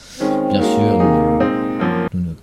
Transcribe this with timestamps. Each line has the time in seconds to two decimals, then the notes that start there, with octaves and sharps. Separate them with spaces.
0.19 D#3 G#3 C4 C#4
0.59 D#3 G#3 A#3 C#4 F#4
1.00 C3 D#3 G#3 D#4 G#4
1.40 A#2 G#3 C4 D#4
1.79 F#2 F3 A#3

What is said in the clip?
Bien sûr, nous ne. Nous,